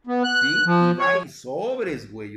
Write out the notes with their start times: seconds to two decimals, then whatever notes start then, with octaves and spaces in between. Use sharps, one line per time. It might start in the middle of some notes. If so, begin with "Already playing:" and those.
0.07 B3
0.24 F#6
0.66 F3
0.99 C#5